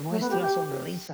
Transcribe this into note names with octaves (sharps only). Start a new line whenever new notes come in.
A3
B3
G4
G4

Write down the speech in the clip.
muestra una sonrisa